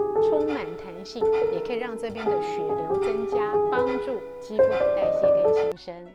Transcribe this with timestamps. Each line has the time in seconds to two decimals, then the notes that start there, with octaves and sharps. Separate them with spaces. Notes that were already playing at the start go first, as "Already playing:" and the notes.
Already playing: G4 G#4
0.15 A4
1.21 A4
1.41 A#4
2.26 G#4
2.69 G#4
2.90 G4
3.32 G#4
3.53 G#4
3.75 B4
4.59 C5
4.80 D5
5.02 D#5
5.23 D5
5.44 A4